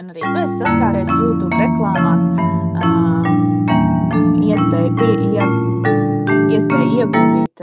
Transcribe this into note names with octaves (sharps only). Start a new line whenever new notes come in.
A2 G3 C#4 F4
F2 D3 G3 A#3 E4
F3 C#4 E4
E3 A#3 C#4
C#3 F3 A3 C#4 E4
G2 E3 A3
A#2 F3 C#4 E4
A#2 G3 D4
E2 E3 G3 A#3 C#4
F3 A3 D4 A4
A#2 G3 C#4 E4
A2 G3 C#4 E4 A#4
A#2 A3 C#4 F4
D3 G3 D4 A4
E3 A3 D4 G4
C#3 E3 A#3 C#4
E3 G3 A#3 E4 A4